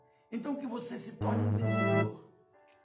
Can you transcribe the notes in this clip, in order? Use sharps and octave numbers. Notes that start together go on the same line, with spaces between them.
G#2
A2 G3 E5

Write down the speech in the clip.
Então que você se torne um vencedor